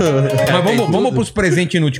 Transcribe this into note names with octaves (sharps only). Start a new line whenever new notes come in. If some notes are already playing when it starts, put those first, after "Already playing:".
G#3
D#4
C#4
F3 A#3
A#4
G#4